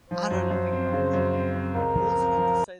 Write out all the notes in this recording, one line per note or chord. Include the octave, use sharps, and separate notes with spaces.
F3 C5
F#2
F#2
C4
C#3
F#2
C4
C4
C#2 A#4
F3
C4
F3